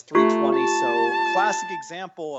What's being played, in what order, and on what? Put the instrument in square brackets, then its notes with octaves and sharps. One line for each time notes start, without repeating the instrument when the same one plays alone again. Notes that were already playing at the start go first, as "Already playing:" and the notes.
[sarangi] A3 [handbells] F4 G4 C#6
[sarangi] A5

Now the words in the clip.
320. So, classic example